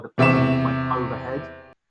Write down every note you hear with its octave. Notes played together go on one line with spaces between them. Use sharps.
E2 C3 E5 C#6 E7